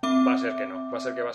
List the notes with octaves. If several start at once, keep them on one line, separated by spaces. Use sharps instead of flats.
C4 E5 D6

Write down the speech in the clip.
va a ser que no. Va a ser que va a